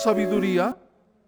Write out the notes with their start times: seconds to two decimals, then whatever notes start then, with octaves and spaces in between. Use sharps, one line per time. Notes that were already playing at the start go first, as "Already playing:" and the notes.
Already playing: C#5 E5
0.13 D4 F#4
0.35 B3